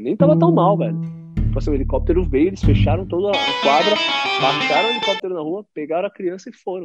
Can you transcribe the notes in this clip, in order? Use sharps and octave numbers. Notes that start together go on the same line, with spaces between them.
E3
D1
D1 G1
C#4
B4
A3
D#4
E4
C#4
G4
D3
C4
A5
A4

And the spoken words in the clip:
Nem tava tão mal, velho. Tipo assim, o helicóptero veio, eles fecharam toda a quadra, baixaram o helicóptero na rua, pegaram a criança e foram.